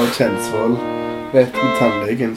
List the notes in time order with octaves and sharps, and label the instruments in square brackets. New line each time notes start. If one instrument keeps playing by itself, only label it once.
[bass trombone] A#2 [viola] A#4
[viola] D#4
[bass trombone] A3 [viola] C5 E5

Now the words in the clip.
Kjensvoll. Rett med tannlegen.